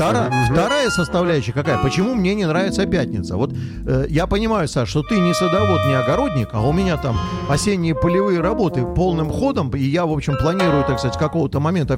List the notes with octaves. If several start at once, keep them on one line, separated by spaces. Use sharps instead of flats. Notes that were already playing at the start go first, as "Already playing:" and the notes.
A2
B2
G#5
E3
B5
F6
D2
F3
G3 A3 D4 F4 F#4 A4 F#5 D#6
A3 B3 E4
F3
C3
G#1
D#5 D6
C2 F4 F5
A1 E2 B2 F3 F#3 G#4 C6
C5
D#4
F3
D3
C5 E6
C#3 A#3 C#4 C#5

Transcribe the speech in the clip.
Втора- Мгм. Вторая составляющая какая? Почему мне не нравится пятница? Вот э, я понимаю, Саш, что ты не садовод, не огородник, а у меня там осенние полевые работы полным ходом, и я, в общем, планирую, так сказать, с какого-то момента